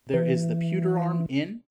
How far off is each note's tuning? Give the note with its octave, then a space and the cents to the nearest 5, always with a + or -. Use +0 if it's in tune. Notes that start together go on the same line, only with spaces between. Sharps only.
E3 +20